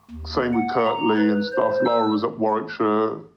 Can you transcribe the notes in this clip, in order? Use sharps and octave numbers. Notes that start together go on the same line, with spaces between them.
D#2
F#5
A#5
B4
C5
E6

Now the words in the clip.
same with Curtly and stuff. Lara was at Warwickshire.